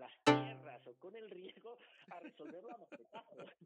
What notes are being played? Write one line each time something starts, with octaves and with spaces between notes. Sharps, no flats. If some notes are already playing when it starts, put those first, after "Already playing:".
C3 C4 D4 A4 E6